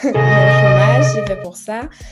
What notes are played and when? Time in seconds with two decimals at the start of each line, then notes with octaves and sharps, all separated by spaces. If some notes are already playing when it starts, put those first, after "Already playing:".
0.14 C3 G#4 A4 D#5